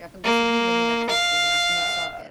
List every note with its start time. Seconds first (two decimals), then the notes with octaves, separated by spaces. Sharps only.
0.24 A#3
1.09 F5